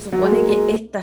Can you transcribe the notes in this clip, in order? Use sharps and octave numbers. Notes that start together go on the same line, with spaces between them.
F#3
G#3
A#3
G#3